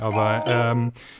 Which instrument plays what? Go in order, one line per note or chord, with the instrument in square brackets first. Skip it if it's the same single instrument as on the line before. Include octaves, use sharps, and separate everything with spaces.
[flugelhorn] D#4 [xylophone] F5 G5 G#5 [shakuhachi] A#5
[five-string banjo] F4 [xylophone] A4 B4 E7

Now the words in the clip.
Aber ähm,